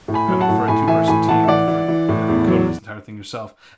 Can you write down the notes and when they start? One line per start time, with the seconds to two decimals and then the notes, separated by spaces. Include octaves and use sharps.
0.08 A2
0.14 G#5 B5
0.28 F#3
0.41 F#5 A5
0.48 A2
0.68 A2 G#5 B5
0.87 E3 E5 G#5
1.07 A2 G#5 B5
1.28 E3 F#5 A5
1.44 E5
1.48 E3 D5 F#5
1.68 E3
1.88 E3
2.09 A2
2.28 E2
2.47 F#3